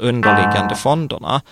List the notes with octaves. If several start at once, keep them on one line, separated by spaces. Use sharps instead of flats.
G#2 A3